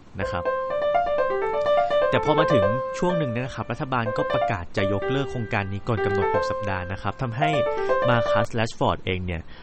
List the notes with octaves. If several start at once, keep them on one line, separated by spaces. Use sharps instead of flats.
C5
C5
D5
D5
F5
D5
C5
G4
A4
D5
D5
F5
D5
C5
A4
A4
C5
D5
C5
D5
C5
C5
D5
F5
D5
G4
G4
G4
A4
C5
F5
D5
A4
G4
C5
D5
D5
D5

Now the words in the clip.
นะครับแต่พอมาถึง ช่วงหนึ่งนะครับ รัฐบาลก็ประกาศจะยกเลิกโครงการนี้ก่อนกำหนด 6 สัปดาห์นะครับทำให้ มาคัสแลชฟอร์ดเองเนี่ย